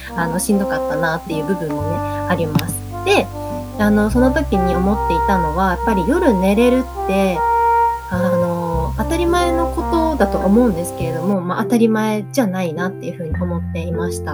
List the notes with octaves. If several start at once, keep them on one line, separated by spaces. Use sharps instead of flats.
A#3
C4
D4
D4
F4
D4
C4
D4
G4
A#4
A#4
A#4
F4
G4
A#4
C5
A#4
D4
C4
A#3
G3
C4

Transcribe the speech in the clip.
あの、しんどかったなっていう部分もね、あります。で、あの、その時に思っていたのは、やっぱり夜寝れるって、あの、当たり前のことだと思うんですけれども、まあ、当たり前じゃないなっていうふうに思っていました。